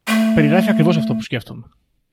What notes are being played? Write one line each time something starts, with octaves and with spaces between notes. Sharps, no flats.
A3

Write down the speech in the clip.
περιγράφει ακριβώς αυτό που σκέφτομαι.